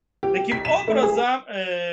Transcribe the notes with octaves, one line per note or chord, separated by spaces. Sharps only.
G4
B6
E7
A3
G#4